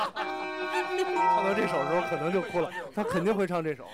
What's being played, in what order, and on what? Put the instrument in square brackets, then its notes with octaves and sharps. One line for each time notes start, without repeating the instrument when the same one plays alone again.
[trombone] D#4 [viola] F#4 [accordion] G5
[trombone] F3 [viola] E5 [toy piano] A#5